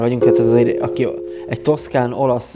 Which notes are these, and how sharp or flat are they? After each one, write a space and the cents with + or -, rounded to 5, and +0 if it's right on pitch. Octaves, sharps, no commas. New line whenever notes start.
F4 +0 G#4 +15 C5 +0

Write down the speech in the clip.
vagyunk, hát azért, aki egy toszkán olasz